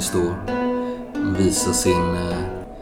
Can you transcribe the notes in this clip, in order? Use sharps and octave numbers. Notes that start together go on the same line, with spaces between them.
G2
B3
D4
D#4
B3
B4
F#2